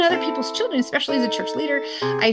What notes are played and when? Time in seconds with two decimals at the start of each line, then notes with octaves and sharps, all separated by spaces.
0.10 C4 E4 A4
1.09 D#4 A4
2.02 C3 G#4